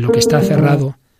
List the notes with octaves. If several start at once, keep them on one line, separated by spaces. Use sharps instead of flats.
A#3
A#3
G3
D#3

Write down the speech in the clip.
lo que está cerrado